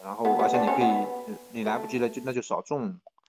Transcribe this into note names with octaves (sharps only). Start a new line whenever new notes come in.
B3
B3
D4
C#4
B3
A3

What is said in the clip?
然后而且你可以，你来不及了就那就少种